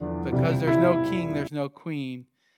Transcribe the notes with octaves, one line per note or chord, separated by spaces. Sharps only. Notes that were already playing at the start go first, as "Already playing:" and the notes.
Already playing: E2 D3 F3 D4
F2 C3 G3
E4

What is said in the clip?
because there's no king, there's no queen,